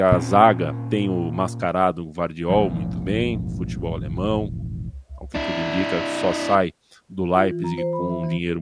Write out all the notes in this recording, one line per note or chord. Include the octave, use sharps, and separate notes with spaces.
A#2 C4 C#4
E1 A1 G2 F3
D4 E4
F4
E3
A#5
C5
B5
E5
E3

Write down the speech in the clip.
a zaga tem o mascarado Vardiol muito bem, futebol alemão, ao que tudo indica, só sai do Leipzig com um dinheiro